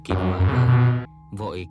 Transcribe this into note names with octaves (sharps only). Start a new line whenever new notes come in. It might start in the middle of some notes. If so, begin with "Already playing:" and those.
F#2
F#2
C#3
B2
B2